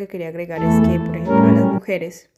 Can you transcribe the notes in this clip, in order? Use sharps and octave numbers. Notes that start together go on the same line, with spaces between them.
E2 E3 A3 A4
A2 G3 C#4 A#4